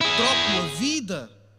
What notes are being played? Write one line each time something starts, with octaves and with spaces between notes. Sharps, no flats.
E4 G#4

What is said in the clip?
troco a vida